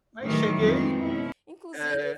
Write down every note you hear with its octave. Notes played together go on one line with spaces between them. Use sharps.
A2 D#3 E3 F#3 G3 A3
F2 G#3 B3 C4 D#4
B2 C#4 E4